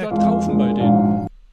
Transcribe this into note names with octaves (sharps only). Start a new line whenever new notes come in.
F2 F3 G#3 F5
A#1 A#2 G#3
A#1 G#2 F#3 F5